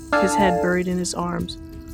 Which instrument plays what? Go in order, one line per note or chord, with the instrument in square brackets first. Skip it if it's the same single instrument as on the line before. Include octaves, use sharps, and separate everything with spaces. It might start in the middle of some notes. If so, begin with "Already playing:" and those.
[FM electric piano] D4 A4 F5 G#5 A5